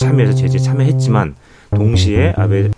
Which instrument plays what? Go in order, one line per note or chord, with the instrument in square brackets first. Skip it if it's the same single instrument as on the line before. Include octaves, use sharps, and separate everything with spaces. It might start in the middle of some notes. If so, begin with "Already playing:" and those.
[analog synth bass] C3
G#2
F#2
F#2
G#2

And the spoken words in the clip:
참여해서 제재에 참여했지만 동시에 아베